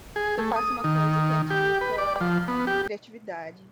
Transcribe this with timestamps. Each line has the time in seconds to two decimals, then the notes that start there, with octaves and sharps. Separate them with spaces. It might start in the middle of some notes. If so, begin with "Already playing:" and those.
0.16 G#4
0.38 A3
0.56 D#6
0.84 D#3
1.50 G4
1.81 B4
1.98 D5
2.21 F3
2.48 B3
2.67 G4